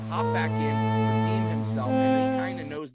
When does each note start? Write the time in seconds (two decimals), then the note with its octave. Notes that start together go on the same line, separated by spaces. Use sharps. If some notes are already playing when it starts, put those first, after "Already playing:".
Already playing: A2
0.16 A#4
0.50 A4
1.87 C4